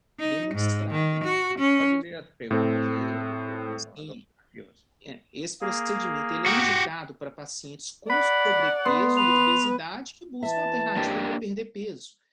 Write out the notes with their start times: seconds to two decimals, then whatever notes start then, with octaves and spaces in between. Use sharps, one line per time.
0.19 D#4
0.54 G#2
0.91 D#3
1.24 F#4
1.59 C#4
2.51 A2 C4 A4
5.61 A#3 G#4
6.46 F#4 G4
8.10 D5 F#5 B5
8.85 B3 C6
9.17 B4 F7
10.43 E3 E5 A5
10.96 F2 A#3 D4 G4